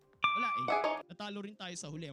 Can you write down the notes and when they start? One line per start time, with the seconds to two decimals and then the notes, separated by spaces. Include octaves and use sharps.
0.24 D6
0.68 G#4 E5 F#5
0.84 D#4 C#5